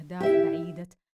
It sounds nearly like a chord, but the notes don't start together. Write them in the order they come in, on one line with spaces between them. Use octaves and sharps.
G4 E5 E4